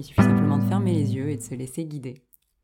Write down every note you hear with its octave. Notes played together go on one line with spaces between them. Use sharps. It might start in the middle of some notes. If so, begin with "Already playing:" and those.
A2 G3 G#3 B3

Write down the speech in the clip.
il suffit simplement de fermer les yeux et de se laisser guider.